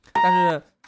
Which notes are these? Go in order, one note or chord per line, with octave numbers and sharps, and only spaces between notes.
A#5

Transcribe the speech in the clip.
但是，